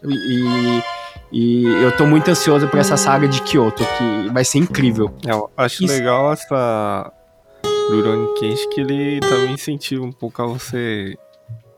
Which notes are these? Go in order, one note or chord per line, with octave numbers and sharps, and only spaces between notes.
G#6
D5 F5 C6
C4 A4 B4 F5
G4 G#4 C5
G3
A#4 D5 F#5
C2
E5
G#4
G4